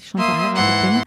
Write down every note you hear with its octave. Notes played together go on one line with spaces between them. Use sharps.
A#3 E5 C6 D#6
G#2 E3 F#5 C6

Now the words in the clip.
ich schon verheiratet bin.